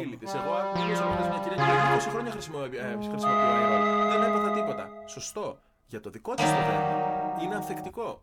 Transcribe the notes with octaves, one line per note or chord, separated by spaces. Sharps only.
G3
F3
C#3 F4 G#4
G#3
E5 F5 D#6
D#3 F#3 G3 A#3